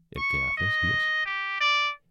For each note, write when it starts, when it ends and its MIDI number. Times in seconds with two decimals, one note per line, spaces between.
0.17 0.55 85
0.57 1.22 75
1.25 1.59 67
1.60 1.91 74